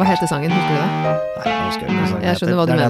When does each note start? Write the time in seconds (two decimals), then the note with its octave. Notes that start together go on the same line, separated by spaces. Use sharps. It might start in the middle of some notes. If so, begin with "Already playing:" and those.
0.05 F#5 A5
0.50 D#3 G4
1.04 C5 D#5
1.46 A3 F5 G#5
1.89 G#2 F#3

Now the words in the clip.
hva heter sangen, husker du det? Nei, nå husker jeg jo ikke hva sangen jeg skjønner hva du Det er mener,